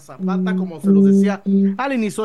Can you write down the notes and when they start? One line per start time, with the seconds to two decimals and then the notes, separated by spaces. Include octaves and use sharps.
0.21 F#3
0.85 G3
1.47 G3